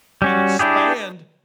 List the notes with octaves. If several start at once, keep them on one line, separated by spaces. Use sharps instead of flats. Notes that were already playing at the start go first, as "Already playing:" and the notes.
G3 C#4 F#4
D4 E4 G4 G#4